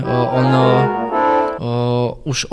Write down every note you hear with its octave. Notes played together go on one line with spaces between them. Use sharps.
E4 G4
C#4 D#4 A#4
A3 F4 F5 G#5
G#3 B3 F#4 A#4
A#2
C4 D4 E4 A4